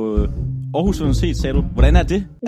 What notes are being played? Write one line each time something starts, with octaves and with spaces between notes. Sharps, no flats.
C#3
C3
D#4
A1
D#4
F3
A#1
D3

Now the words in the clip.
øh, Aarhus Universitet, sagde du. Hvordan er det? Ja.